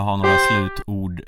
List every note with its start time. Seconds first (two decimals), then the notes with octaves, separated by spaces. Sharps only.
0.24 G4 C5